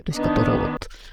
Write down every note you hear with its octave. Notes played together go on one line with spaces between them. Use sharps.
D#3 B3 D4 D#4